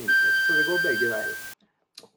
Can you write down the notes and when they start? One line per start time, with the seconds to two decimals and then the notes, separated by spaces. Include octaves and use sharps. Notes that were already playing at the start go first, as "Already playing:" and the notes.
0.08 G6